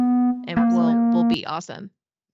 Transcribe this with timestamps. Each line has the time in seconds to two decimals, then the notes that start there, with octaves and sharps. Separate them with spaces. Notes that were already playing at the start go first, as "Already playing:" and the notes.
Already playing: B3
0.57 A#3